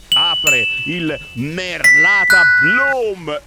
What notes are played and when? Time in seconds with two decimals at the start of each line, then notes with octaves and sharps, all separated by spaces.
0.12 F#7
0.47 E7
1.84 B6
2.30 F#6